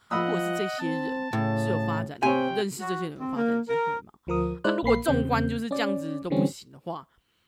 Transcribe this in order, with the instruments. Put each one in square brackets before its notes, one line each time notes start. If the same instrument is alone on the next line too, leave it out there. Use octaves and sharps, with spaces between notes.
[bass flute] F3 [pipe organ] D#5 F#5 [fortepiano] B5 D#6 E6
[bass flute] C4 [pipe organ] A5
[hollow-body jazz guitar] A2 [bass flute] C#3
[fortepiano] C3 C#5 [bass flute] C4 [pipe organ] G5 [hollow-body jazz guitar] G#5
[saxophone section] F#4
C4
A#3
A#4
[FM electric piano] D2 F3 A#4 D#6
G#3 D#4 E4 C5 D5 F#6
A#1 A#3 B5 C7
E2 C#3 C4 G6
C#4 D5
D3 E3 G3 C4 C#4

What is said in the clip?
或者是这些人是有发展的，认识这些人有发展机会吗？啊，如果纵观就是这样子都不行的话，